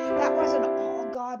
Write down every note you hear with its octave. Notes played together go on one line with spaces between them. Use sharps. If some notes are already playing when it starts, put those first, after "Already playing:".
Already playing: C4 E4
G4
D4 F4
E4 G4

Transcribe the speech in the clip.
that wasn't all God